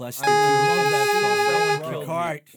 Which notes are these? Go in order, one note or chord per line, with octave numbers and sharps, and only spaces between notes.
G#4 G#5